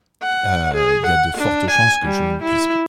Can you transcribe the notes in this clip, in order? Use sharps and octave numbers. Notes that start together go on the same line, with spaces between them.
F#5
G#4
F#5
D4
G#5
G3
E4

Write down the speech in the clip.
il y a de fortes chances que je ne puisse